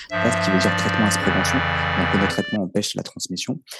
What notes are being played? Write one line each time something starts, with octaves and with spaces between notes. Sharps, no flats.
G2 F3 E5
D5
F2 C#3 E3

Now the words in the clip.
TASP qui veut dire traitement à prévention, donc que nos traitements empêchent la transmission,